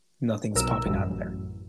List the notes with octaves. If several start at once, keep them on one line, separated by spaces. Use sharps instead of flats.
B1 A#4 E6
A1 F#2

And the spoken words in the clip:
nothing's popping out of there.